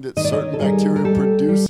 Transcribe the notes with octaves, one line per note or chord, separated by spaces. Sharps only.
D#3 D#5
D5
C#5 D#5
A4
G3 G#4 A#4
A#4
G3 G4 A4
G3